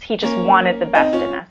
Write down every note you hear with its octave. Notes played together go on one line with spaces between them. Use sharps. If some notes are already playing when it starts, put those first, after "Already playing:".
A#3 C#4
C4 D#4
C#4 F4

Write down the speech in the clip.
He just wanted the best in us.